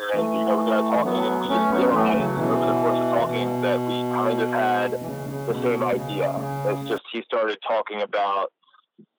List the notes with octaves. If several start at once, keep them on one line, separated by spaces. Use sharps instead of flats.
E3 A3
F#3 B3
A3 C#4
F#3 B3
E3 A3
C#3 F#3
B2 E3
B2
E3
C#3
C#3
B2
C#3
C#3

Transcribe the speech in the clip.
And you know, we got talking, and we just realized over the course of talking that we kind of had the same idea. It's just he started talking about